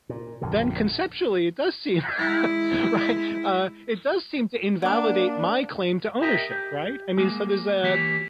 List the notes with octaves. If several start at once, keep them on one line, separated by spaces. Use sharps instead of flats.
A#2
A#1 F#2 D3
G#3 E4
A#3 D4 F#5 D6
G4 A#4 D#5 E5
G4
G#3 A#3
E3 A#3 G4 C#5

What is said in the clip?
then conceptually it does seem right. Uh, it does seem to invalidate my claim to ownership, right? I mean, so there's a